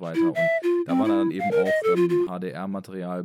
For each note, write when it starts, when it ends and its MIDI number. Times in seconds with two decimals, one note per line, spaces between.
0.15 0.28 64
0.35 0.57 76
0.63 0.81 65
0.88 1.03 60
1.05 1.29 64
1.39 1.51 77
1.51 1.64 70
1.65 1.81 75
1.83 1.96 69
1.96 2.05 65
2.09 2.23 65